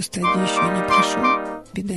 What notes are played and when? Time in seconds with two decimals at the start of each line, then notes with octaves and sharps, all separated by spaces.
0.22 G3 A#3 D#4 C6 D6
0.56 C6 D6
0.90 C6 D6
1.24 C6 D6